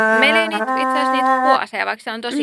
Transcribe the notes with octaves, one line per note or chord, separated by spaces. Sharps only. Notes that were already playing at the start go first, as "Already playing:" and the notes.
Already playing: A3
G#3
A3
C4